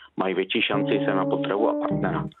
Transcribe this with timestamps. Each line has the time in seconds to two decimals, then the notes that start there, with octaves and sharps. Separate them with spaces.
0.73 D3 C#4
1.57 D4
1.91 C#2 D#3 G3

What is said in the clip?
mají větší šanci se na potravu a partnera.